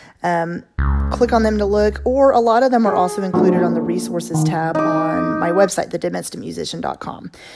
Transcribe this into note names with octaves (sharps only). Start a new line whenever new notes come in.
C#2
G#4
F3 F#3 A3 D4
A#3
D#3
D#4 D6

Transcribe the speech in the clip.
um, click on them to look, or a lot of them are also included on the resources tab on my website, thedomesticmusician.com.